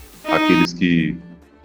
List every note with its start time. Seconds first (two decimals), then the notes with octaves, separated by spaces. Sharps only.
0.26 D#4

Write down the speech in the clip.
aqueles que